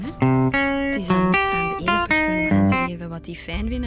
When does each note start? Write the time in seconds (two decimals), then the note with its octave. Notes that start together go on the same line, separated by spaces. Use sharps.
0.22 C3
0.54 C#4
1.10 F#3
1.34 G4
1.88 F4
2.11 D#4
2.51 G2
2.72 C4